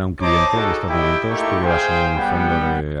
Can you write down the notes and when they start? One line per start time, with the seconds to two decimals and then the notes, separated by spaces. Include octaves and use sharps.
0.21 C5 C#5 D#5 A5 A#5 D6
0.54 D#4 F#4 G#4 A4
0.89 E4 G4 D#5 E5 G5
1.30 A3 A#3 D#4 E4 G4 C#6
1.63 G#4 C5 F5 G5 G#5
2.16 G3 B3 F#5 G5